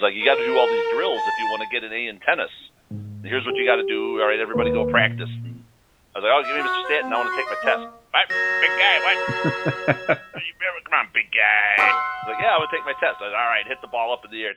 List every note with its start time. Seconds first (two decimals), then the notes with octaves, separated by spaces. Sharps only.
0.22 A#4
1.15 A5
2.91 G#2
3.50 G4
4.54 D#2 A#3 B4
4.96 A#2
6.43 E5
6.59 F#4
6.84 C5
7.01 C4
7.14 F#4
7.31 C6
7.47 D#5
7.63 A#3
8.30 F#3 A#4 E6 G#6 A#6
11.78 F#5 C6 E6